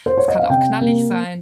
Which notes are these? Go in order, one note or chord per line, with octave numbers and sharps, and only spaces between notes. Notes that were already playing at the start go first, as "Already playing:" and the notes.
C5
C#5
D#5
F5
C3 G5
A#3